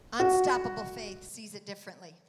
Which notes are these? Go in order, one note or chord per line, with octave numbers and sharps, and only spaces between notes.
F#4